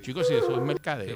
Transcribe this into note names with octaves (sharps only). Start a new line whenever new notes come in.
B4
A#4
F4
F#4
F4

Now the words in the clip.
chicos, sí, eso es Sí, mercadeo.